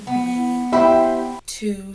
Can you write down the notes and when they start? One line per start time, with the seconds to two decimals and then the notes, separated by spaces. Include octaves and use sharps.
0.07 B3
0.73 E4 G4 C5 E5 G5 B5